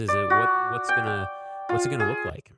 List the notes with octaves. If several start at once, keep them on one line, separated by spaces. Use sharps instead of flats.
D5
F#4
G5
G5
F4
G#4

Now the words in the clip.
Is it what what's gonna what's it gonna look like?